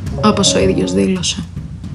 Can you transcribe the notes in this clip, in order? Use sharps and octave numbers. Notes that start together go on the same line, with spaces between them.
C#3
C3 C#5
F#2
G#2 D#5
F3 C#4 C#5
F3
D#3
F3